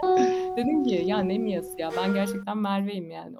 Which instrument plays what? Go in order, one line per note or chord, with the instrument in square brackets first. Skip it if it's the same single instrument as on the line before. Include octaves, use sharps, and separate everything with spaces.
[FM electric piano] F#4
[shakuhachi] A#4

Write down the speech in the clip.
dedim ki Ya ne Mia'sı ya ben gerçekten Merve'yim yani.